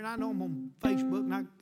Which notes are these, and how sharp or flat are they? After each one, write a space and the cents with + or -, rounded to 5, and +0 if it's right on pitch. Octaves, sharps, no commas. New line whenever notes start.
C4 +0
C4 +0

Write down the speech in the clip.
And I know I'm on Facebook, and I,